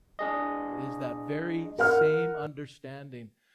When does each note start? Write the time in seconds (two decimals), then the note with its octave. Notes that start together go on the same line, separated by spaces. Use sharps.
0.19 D4 G#4 D#5
1.78 A#4 F#5 F6